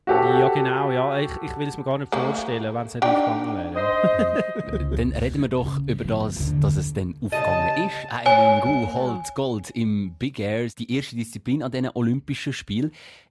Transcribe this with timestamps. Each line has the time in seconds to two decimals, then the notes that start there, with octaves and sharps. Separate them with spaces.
0.07 F#4 G4 A4
2.12 A3 A#3
3.02 D4 D#4 G5
3.76 C5 D#5
4.68 C#2
4.96 F1
5.62 C#3
6.04 G1 F3
6.36 D#2 D3
7.32 C#3 G3 D#5 A5
8.26 C#5 G#5